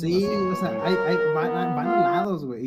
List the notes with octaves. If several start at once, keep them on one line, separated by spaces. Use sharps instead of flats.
C#5
A#4
B3
F4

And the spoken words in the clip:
Sí, o sea, hay, hay, van, van, a lados, güey.